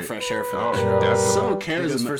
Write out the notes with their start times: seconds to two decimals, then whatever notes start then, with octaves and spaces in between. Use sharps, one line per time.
0.21 B4
0.76 F#2 A#2 G3 A#4